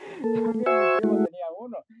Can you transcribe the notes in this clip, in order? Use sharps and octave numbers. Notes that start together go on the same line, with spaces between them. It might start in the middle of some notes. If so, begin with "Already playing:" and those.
A#3 A4
A3
F#4 C5 E5 G#5 C#6 E6
G#3 A3 E4 F#4